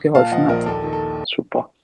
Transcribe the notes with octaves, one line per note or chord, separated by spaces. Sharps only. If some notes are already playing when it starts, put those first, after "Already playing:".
A#2 F5 A5
F3 D#5 F#5
A#1 A#4
D#2 A4
D#3
A4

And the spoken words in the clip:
geholfen hat. Super.